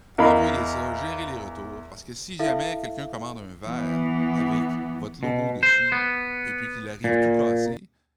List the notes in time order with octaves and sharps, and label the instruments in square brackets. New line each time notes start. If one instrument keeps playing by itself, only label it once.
[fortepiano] E2 A#4 D#5 F5 B5
[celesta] E4 A4 E5 F5
[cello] E3 B3
[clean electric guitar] B2
C5
B3
A#2